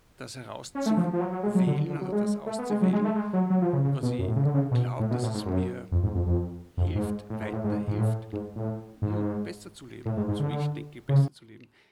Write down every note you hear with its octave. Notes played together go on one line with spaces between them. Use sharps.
C#4
A3
F3
F3
F#3
F#3
G#3
F#3
D3
D3
F#3
G#3
A3
B3
G#3
F#3
G#3
A3
G#3
F#3
F#3
F3
C#3
C#3
B2
F#2
A2
C#3
D3
C#3
B2
A2
B2
A2
G#2
F#2
F2
G#2
F2
F2
F2
G#2
A2
G#2
A2
G#2
G#2
A2
G#2
A2
G#2
A2
G#2
G#2
D3
C#3